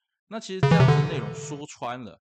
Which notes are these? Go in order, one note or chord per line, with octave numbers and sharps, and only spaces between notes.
C#3
E3
C3
D3